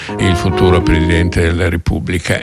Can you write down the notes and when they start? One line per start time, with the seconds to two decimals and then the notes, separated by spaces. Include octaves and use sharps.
0.09 G#2
0.20 F4
0.30 G#2
0.51 G#2 F#4
0.73 F#3
0.83 D#4
0.94 F#3
1.15 G#2
1.36 A#3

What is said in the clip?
il futuro Presidente della Repubblica.